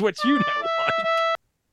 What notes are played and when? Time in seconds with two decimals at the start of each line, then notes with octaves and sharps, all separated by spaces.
0.20 D5
0.62 E5
1.03 E5